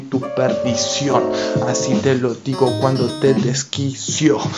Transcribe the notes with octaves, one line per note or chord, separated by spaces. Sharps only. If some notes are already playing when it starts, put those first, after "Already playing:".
C#5 D5 F5
G4
A3 C4 D#4 F#4
F#3
D#4
F3
G#3
D#4
A2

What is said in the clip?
tu perdición, así te lo digo cuando te desquicio,